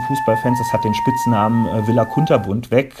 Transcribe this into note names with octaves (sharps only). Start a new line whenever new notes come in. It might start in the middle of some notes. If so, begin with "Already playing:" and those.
Already playing: A5
A#5
A5
G5